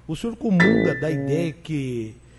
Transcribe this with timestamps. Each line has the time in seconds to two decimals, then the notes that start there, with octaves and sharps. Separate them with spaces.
0.60 A1 A6 B6
1.07 C#3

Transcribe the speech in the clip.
O senhor comunga da ideia que